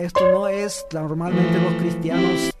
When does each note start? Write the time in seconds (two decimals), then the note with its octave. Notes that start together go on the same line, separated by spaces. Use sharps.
0.15 C#5 D5 C6
1.28 E3 F3 A3
2.10 C4 E4 G4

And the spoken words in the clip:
esto no es, normalmente los cristianos